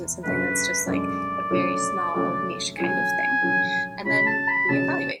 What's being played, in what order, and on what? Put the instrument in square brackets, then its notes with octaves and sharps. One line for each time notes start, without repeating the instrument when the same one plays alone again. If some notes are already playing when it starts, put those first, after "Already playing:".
Already playing: [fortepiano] E2
[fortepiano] F#2 D3 G#3 [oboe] B4
[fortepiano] F#2 D3 G#3 [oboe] D5
[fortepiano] D3 F#3 A3 C#4
D3 F#3 A3 C#4
[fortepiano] D3 F#3 C#4 [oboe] G#5
[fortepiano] D3 F#3 C#4
[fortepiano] C#3 G#3 C#4 F#4 [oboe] B5
[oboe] A5
B5
[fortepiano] C#3 G#3 C#4 F#4 [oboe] A5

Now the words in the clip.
it something that's just like a very small niche kind of thing? And then we evaluate.